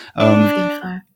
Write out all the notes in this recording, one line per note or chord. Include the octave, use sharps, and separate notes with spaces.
D4